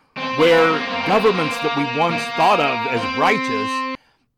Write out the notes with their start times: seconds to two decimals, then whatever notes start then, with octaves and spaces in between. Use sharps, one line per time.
0.17 C4
0.38 A#3
0.48 C4
0.57 A#3
0.65 C4
0.74 A#3
0.83 C4
0.92 A#3
1.01 C4
1.09 A#3
1.18 C4
1.27 A#3
1.36 C4
1.45 A#3
2.10 A#3
2.97 C4